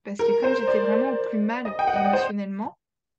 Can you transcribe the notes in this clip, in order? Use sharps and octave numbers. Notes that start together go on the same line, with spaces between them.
A#4
C5
D5
D#5
G5
F#5
D#5
D5
C5